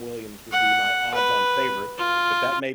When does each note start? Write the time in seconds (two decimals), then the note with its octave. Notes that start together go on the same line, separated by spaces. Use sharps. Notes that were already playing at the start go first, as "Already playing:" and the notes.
0.52 F#5
1.14 B4
1.98 F4